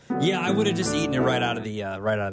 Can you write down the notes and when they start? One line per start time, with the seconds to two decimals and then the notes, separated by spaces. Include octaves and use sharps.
0.10 D3 F#3 B3
0.46 A2 E3 B3
0.82 D2 D3 A3 D4
1.19 B2 F#3 B3 E4 A4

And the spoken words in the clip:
Yeah, I would have just eaten it right out of the uh, right out of